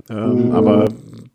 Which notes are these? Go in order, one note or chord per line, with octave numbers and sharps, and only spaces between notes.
B2
A3 D#4 A4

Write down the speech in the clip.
Ähm, aber